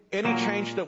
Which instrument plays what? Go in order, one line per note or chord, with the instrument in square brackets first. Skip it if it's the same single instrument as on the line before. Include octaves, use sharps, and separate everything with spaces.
[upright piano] A#2 [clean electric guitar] F#3 A#3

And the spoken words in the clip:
any change that